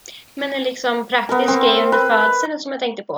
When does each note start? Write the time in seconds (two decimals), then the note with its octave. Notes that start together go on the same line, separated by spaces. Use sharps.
1.29 B3 A#4
1.48 C4
1.92 B4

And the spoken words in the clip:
Men en liksom praktisk grej under födseln som jag tänkte på.